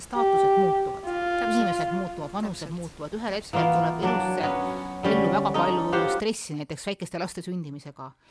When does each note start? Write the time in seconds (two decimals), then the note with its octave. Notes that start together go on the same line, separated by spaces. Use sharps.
0.14 G4
1.06 F4
3.53 E3 A#3 B3 F4
4.03 F#3 D4 D5
4.41 F#3 B3 C#4
5.03 D3 G3 C#4
5.54 C#4 D#4 A4 D#5
5.92 F4 G4 C5 F#5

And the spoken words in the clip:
see staatused muutuvad. inimesed muutuvad, vanused Täpselt. muutuvad, ühel Täpselt. hetkel tuleb elusse ellu väga palju stressi näiteks väikeste laste sündimisega